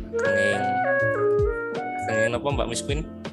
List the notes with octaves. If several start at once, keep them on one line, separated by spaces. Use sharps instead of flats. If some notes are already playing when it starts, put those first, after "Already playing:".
A#4
C#5
F#5
C#5
G#4
A#4
F#5
C#5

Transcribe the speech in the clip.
agenging agenging napa Mbak Miss Queen?